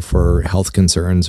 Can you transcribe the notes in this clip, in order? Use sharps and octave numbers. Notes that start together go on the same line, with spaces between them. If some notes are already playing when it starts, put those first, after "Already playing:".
C2